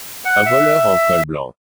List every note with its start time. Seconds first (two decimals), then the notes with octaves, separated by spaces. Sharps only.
0.25 F#5
0.46 E5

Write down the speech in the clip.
Un voleur en col blanc.